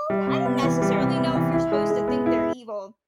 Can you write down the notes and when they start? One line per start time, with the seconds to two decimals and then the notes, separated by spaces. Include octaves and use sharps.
0.10 G3
0.27 C3
0.45 B3
0.63 E3
0.82 G3
0.99 C3
1.17 B3
1.35 E3
1.53 E4
1.72 G#3
1.90 G#3
2.08 B3
2.26 E4